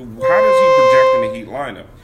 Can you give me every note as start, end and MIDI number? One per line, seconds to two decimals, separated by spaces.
0.20 1.42 72